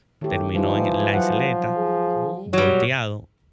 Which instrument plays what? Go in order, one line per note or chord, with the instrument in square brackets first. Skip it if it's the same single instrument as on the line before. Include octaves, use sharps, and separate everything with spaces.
[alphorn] A2 [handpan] D#3 G4
[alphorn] E3 [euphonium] F3 [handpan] G3 D#4
[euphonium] F3 [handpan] F#3 F#5
[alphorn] G#4
[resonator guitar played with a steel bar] F#3 G3 [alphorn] C#5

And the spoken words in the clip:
Terminó en la isleta, volteado,